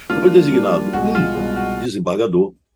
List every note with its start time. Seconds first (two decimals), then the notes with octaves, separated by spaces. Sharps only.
0.09 G3 A#3 D4 F4
0.51 G3 A#3 D4
0.93 C2 B2 G#3 F#4
1.15 F4
1.35 C2 B2 G#3
1.56 F#4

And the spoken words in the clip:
foi designado um desembargador